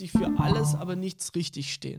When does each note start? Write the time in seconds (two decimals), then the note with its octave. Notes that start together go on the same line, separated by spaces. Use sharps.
0.15 A3
0.27 D4
0.39 D3
0.50 D3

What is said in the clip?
ich für alles aber nichts richtig stehe.